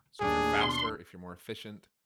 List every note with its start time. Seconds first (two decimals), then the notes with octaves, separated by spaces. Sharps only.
0.20 D#2 D4 G#4
0.61 C6